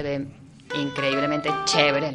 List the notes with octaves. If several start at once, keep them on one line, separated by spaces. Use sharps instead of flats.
B4
C#5
E5
G4
A4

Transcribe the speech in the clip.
ve increíblemente chévere en